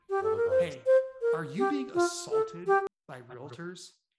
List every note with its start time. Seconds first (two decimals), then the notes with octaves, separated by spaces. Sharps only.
0.10 G4
0.23 A4
0.37 A#4
0.50 C5
0.86 C5
1.22 A#4
1.58 G4
1.94 F4
2.31 A4
2.67 G4